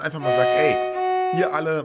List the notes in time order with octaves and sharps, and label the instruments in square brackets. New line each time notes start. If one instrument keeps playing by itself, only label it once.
[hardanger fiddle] F#4 D#5
F#4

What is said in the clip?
einfach mal sagt, ey, ihr alle